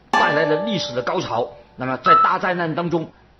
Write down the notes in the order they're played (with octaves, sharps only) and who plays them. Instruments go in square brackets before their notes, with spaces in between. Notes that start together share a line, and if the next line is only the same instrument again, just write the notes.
[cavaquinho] D5 G#5 A5
[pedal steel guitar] E6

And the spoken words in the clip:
带来的历史的高潮。那么在大灾难当中